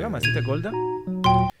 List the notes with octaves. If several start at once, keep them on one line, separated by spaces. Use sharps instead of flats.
A#2 G#6 D#7 F7
D#4 F#4 A#5
F#3
D#2 A#2 F#3 G5 C6